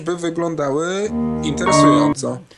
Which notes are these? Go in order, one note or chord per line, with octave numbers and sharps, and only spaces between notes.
D#2
D3 D#5 A#5 C#6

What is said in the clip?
by wyglądały interesująco.